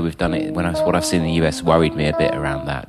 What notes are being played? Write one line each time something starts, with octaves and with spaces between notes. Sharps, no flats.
D#3
D#4
C4
E4
E4